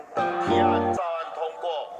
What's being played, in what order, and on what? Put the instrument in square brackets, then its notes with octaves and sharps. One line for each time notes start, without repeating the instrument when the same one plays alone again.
[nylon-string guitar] F3 G3 [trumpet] G5
[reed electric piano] F#2 A#3 A#4 [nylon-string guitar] G3 C#4 F4 [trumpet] D4 [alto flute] G5